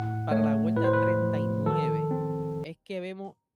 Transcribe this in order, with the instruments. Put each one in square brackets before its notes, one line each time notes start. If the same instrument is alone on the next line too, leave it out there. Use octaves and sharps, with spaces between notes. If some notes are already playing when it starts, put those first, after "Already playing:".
Already playing: [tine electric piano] A2 F#5
A3 C#5
A2 B4
C5
B4
F3
D#3 A4
C4